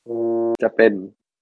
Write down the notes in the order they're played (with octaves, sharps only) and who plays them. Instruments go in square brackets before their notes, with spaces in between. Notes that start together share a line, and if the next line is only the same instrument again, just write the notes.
[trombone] A#2